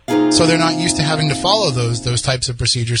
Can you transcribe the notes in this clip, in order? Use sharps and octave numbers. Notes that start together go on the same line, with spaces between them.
C3 A#3 D#4 F4 G#4 F5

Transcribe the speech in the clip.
So they're not used to having to follow those those types of procedures.